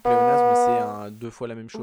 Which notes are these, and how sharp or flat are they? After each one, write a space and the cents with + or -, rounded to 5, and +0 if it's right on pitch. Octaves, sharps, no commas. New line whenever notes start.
B3 -25